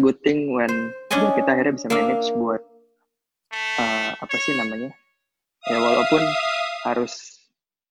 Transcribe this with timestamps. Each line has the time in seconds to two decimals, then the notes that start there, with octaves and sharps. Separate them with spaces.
0.68 C5
1.11 C#4 D4 C#5 D#5 G#5
1.90 A#3 D4 E5 F5
3.53 A3
4.30 C#5
5.60 E5 F5 D#6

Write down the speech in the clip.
good thing when ya kita akhirnya bisa manage buat uh, apa sih namanya ya walaupun harus